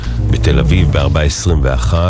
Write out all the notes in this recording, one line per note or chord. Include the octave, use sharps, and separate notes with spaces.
G#2
A2
E3
D3
D3
F#2
F#2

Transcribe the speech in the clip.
בתל אביב ב-4.21,